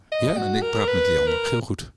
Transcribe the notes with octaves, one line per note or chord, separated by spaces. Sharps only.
D#5
F#4
A#4
B4
A#4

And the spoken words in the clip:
Ja? En ik praat met Liander. Heel goed.